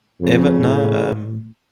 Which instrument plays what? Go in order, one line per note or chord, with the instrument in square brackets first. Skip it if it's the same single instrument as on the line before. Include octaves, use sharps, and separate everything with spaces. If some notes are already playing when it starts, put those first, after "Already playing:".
[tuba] F2 [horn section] C#3
[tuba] A2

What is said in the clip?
Ever, na, ähm,